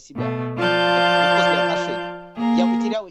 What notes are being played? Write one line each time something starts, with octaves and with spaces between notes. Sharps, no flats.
B2 A3
F3 F4 D5 F5 A5 G6
A#3 G#4 A#4